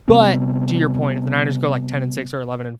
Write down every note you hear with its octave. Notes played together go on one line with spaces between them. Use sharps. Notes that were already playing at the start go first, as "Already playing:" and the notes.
C3 G3 B3 C4